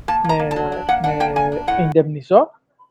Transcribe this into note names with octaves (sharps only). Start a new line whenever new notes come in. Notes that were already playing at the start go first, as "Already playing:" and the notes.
A#3 A5
A#3 A#5
A#3
A5
F#3
D4
A#3 F#5
D4 F#5
A#3 G5
A#3 G#5
D4
A2 F#5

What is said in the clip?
me, indemnizó,